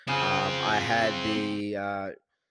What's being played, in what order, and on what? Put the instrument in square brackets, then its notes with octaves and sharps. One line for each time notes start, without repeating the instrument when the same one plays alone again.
[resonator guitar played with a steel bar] C#3 [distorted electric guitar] C4 F4